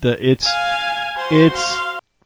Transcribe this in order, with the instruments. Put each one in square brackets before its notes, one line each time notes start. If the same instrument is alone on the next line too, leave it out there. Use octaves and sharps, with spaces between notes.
[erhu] F5 [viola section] G#5
[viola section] F#4 C6 [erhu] C5
[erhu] F5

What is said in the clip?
the it's it's